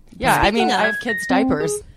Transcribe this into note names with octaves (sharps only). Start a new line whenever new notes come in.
F#5
G#6
A#6
C4
G#4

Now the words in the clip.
Yeah, I Speaking mean, I have kids' diapers.